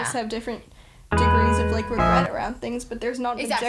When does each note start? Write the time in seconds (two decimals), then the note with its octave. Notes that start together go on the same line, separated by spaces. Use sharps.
1.12 E2 G#3 B4
1.99 A#1 F3 D#5 E5 G#5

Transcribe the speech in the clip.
just have different degrees of like regret around things, but there's not exactly.